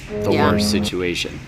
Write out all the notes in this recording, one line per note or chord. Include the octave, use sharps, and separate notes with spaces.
F2 G#2 G#3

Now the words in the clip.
the Yeah. worst situation.